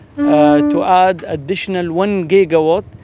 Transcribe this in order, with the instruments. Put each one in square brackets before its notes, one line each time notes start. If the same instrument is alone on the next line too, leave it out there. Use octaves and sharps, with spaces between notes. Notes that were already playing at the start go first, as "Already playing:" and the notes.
[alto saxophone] D4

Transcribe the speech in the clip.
uh, to add additional 1 gigawatt